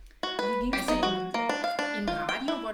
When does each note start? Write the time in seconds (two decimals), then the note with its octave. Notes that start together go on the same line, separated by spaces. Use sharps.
0.23 F#4
0.39 B4
0.73 G4
0.88 D#4
1.03 F#4
1.34 A#3
1.49 D4
1.64 F5
1.79 D4
2.08 F4
2.29 G5
2.48 E4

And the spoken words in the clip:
Wie ging es also im, im Radio war